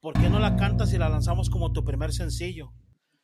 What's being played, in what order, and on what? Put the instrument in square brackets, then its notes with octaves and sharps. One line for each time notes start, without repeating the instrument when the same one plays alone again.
[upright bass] A#1 F#2